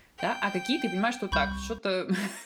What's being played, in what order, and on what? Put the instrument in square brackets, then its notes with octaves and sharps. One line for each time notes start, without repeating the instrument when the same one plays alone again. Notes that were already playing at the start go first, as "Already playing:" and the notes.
[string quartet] G5
[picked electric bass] C2 G3 [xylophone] B5 C#6 G6